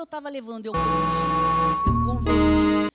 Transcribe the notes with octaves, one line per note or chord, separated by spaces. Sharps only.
B1 E3 C#6
D#1
G#3 D#4 G#4 A#4